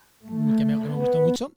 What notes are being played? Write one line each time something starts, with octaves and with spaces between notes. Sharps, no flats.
A3
B3